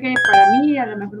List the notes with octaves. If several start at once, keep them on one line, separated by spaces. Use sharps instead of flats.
G#6
G6
G5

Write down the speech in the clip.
que para mí, a lo mejor